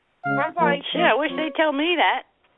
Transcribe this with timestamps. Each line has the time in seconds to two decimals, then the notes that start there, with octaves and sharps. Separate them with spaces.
0.24 C#3 G#3 C#4 F5
0.60 F3 A#3 C#4
0.94 F3 A#3 C#4 D#5
1.28 F3 C4 C#5